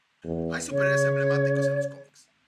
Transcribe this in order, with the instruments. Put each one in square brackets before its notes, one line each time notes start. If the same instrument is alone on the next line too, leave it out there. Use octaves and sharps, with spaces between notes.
[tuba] E2
[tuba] C#3 [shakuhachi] C#5